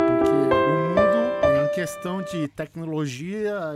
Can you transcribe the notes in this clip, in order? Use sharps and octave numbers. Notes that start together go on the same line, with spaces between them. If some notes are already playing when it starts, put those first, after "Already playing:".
Already playing: E4 G4
G4
C5
D5
D5